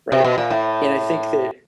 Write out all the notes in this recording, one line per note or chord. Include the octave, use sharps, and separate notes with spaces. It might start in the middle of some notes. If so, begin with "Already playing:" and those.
C3
B2
A#2
A2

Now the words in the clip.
right? And I think that